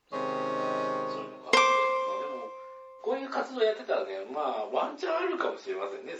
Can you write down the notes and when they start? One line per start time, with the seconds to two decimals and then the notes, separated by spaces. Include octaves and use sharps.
0.12 C3 D#3 G#3 C#4
1.53 C5 D6